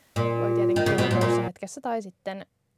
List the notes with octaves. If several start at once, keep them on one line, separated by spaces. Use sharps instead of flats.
A#2
D#3
C#3
B2
A#2
A#2